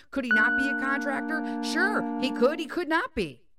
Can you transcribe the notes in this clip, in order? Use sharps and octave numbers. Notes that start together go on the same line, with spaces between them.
A#3 D4 F#6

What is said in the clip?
Could he not be a contractor? Sure, he could. He could not be.